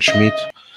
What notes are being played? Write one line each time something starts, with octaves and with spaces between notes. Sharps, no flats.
D#5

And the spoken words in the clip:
Schmidt